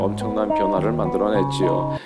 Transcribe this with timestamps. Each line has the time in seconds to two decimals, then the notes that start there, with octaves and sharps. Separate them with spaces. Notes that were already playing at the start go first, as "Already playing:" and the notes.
Already playing: G#2
0.21 B3
0.50 D#4
0.77 D#2
1.05 B3
1.34 C#3
1.63 D#4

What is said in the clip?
엄청난 변화를 만들어냈지요.